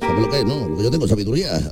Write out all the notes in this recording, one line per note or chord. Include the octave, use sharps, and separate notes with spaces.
A#3 G4 A#4